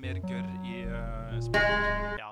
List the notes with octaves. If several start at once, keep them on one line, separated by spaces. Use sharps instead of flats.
F#2
F#3
F1
A#2
D1 G#3